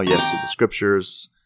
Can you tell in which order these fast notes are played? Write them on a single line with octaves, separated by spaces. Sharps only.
C#6 A#5 D6 G5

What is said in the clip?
Yes, through the Scriptures.